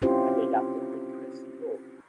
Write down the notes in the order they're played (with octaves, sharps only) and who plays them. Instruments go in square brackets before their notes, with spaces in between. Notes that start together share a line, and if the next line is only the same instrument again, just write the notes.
[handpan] C4 C#4 E4 F4 G4 C5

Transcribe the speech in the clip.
พยายามจะเป็นเขาเรียก zero